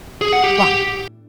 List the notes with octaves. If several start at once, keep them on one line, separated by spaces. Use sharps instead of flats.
G#4
F#5
G4